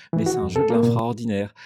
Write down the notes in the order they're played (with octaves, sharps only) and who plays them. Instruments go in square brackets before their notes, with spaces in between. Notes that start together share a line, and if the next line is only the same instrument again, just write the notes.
[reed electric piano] E3
F#4
F2
A4
A#3
A#2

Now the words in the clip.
Mais c'est un jeu de l'infraordinaire.